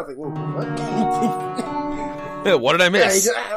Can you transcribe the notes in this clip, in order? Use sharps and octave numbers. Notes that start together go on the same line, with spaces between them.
D#3
D3 F#3
A#3
F#4
F#3
F#3
D4
D4
F#3
F#3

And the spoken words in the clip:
I was like, whoa, fuck. what did I miss?